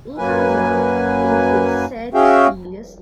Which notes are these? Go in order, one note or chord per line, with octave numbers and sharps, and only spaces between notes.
F#2 F#3 A#3 B4 G#5
C#4 F#4 G#4 E5 F5 G5